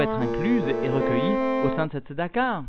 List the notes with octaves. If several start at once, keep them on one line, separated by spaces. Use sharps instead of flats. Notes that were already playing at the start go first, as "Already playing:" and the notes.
Already playing: A3
A#2
A3
C4
A3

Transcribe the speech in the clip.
être incluses et recueillies au sein de cette tzedaka.